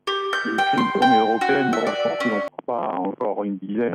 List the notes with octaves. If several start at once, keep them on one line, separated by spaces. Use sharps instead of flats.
G4
G6
G5
C6
G5
F#4
E5
D5
C#4